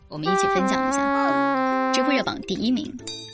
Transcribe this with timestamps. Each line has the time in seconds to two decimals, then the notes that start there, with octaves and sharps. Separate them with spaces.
0.26 G4
0.59 C4
0.91 C#4
1.54 C4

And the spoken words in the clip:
我们一起分享一下。嗯，知乎热榜第一名，